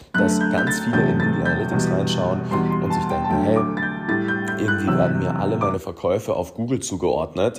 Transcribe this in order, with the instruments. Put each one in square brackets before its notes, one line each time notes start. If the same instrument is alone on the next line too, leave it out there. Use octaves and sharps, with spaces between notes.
[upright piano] F#2 D3 A3 F#6
G6
G6
A6
E2 C3 F#3 A3 G6
A6
G6
E2 B2 G3
E2 B2 G3 C6
C6
A5
G5
A5
D2 D3 F#3 A3 G5
D6
A6
G6
A2 G3 A6
G6
G6
F#6
E2 C3 F#3 E6
D6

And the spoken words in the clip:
dass ganz viele in Google Analytics reinschauen und sich denken, hey, irgendwie werden mir alle meine Verkäufe auf Google zugeordnet.